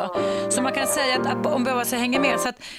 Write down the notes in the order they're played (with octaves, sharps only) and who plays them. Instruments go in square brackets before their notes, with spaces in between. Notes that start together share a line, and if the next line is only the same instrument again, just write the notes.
[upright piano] A2 G3 D4 F4 [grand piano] D5
[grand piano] D#5
D5
C5
[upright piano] A#2 G3 A#3 F4
[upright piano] F3 C4 D#4 G4 [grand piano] D5
[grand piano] C5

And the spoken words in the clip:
Ja, så man kan säga att, om så hänger med, så att